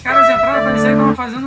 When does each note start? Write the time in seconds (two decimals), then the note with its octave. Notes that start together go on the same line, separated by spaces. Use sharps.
0.11 E5
0.51 D3 A3 D4 D5